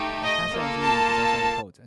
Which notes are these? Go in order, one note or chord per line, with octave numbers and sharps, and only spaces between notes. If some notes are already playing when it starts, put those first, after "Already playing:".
Already playing: A3 D#4 G4
D#5
A#3 F4 A4
A5